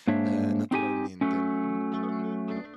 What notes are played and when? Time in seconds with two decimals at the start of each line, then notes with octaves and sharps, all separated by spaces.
0.07 G#2 A#3 D4 C#5 E5
0.71 C4 D#4 G4 G#5
1.21 F#3 A3 C#4